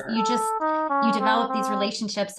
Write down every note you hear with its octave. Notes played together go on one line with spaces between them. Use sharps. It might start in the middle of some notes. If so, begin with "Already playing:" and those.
A4
D#4
C#4
C4
C4